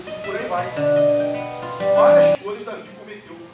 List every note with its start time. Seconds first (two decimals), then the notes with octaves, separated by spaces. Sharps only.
0.07 D#5
0.24 E5
0.40 D#5
0.58 B2
0.76 D3
0.96 D#5
1.20 G5
1.34 B3
1.62 F4
1.80 G3
1.96 D4
2.10 E2